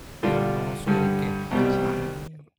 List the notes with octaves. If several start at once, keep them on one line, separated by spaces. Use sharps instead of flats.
D3 G3 D4 F4 A4
G2 D3 G3
C2 B2 G3